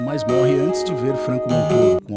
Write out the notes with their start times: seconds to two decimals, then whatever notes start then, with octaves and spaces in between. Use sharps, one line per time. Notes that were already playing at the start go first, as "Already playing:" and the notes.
Already playing: D#5
0.08 D#4
0.29 F#2 F#3 D#5
0.49 D#5
0.69 G#4
0.89 D#5
1.09 D#4
1.30 D#5
1.50 D#2 D#3 G#3
1.70 F#2 F#3 G#3
1.82 F#3